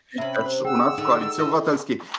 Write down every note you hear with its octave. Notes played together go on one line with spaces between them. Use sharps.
C3 C#4 E5 B5
C5
G#4 F#5 G5 E6
D3 D#4 F#5
E4 A4 D#5